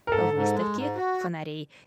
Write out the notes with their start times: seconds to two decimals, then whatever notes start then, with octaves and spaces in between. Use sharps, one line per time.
0.07 A#4
0.12 G#2 A4
0.33 G#2
0.55 G#3
0.75 G#2
0.96 F#4